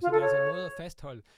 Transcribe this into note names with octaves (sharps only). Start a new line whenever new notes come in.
F4
A4
C#5